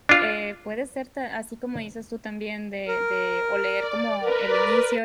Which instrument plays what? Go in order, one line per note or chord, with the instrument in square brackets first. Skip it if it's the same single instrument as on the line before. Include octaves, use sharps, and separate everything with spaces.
[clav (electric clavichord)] D4 F4
[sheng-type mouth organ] A#4
[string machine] D5
A#4 B4
[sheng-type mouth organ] D5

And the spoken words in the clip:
eh, puede ser así como dices tú también de, de, o leer como el inicio